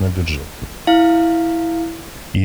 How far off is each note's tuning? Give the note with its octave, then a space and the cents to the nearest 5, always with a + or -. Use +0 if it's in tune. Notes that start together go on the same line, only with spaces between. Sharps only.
E4 +0 F5 +0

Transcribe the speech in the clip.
на бюджеті. І